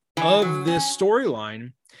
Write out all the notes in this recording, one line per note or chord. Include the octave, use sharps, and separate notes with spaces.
E3
F#3
C#4